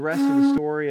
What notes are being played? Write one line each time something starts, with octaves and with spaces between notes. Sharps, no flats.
C#4